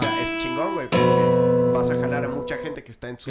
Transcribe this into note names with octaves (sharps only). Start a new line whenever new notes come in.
E4
F2 B2 B4 C5 E5